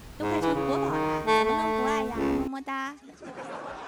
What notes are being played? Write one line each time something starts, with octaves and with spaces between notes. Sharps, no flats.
G#2
E3
C#3
D#3
A3
A3
C#2